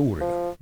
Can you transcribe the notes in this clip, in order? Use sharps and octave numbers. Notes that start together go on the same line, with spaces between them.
F3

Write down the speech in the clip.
uurida.